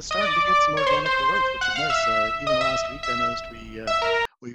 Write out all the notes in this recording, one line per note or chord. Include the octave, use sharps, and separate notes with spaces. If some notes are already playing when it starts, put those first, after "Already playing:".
D#5
D5
C#5
C5
C5
F#5
F5
E5
D#5
E5
E5
E5
A#4